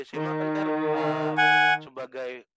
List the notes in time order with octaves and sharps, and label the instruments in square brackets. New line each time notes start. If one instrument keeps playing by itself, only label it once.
[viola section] D#3
[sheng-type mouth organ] F#5 G#5